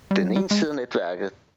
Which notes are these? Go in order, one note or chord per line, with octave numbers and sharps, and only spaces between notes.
G3
F#3
G3
G#3